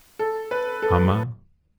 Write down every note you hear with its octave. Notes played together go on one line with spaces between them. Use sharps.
A4
B4
A4